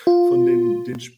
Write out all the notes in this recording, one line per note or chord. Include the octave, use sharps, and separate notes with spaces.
F4